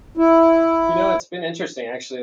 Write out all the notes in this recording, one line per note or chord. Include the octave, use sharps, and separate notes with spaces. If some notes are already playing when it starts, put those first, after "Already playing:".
E4